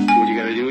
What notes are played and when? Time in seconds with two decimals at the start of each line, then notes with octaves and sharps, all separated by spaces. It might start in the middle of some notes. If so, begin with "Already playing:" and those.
Already playing: G#3 B3 D4
0.08 G#5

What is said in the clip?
So what you got to do?